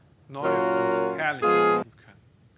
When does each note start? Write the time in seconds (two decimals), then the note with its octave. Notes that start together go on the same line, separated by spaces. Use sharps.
0.42 A#2 F#3 C#4 F4 F#4 A#4
1.42 F3 G#3 B3 F4 G#4